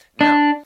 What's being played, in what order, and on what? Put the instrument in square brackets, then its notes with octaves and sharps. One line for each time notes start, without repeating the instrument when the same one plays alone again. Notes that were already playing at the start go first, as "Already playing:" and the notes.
[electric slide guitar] D4